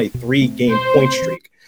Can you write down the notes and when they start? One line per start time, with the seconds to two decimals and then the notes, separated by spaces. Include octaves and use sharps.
0.14 B2
0.41 A3 C4
0.68 B2 C5
0.95 A3 C4
1.22 E3